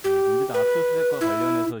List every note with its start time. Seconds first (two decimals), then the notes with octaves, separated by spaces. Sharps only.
0.04 G4
0.54 B4
1.21 E4